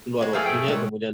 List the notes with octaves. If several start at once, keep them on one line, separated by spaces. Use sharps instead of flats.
G#3 F#4
E3 F#3 A3 G#4 C5 F5
A4 G5
A#2 G#3 C#5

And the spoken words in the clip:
keluar waktunya kemudian